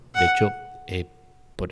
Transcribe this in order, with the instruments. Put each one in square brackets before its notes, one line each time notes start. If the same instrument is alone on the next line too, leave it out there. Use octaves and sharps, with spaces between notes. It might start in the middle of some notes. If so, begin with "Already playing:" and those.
[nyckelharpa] F#5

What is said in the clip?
De hecho, eh, por